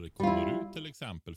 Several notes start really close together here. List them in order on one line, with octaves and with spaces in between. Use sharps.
G3 F4 E4